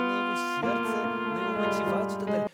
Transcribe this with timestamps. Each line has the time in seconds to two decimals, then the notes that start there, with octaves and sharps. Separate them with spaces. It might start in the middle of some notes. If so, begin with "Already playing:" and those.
Already playing: B3 F4
0.63 A#3 F4
0.84 A3
1.04 A#3
1.24 A3
1.45 A3
1.55 G#3
1.65 G3
1.76 G#3
1.87 G3
2.27 G#3